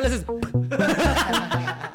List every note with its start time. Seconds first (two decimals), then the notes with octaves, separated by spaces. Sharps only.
0.04 C#2
0.29 A#3
0.54 B2
0.79 G3
1.05 C#2
1.29 A#3
1.54 B2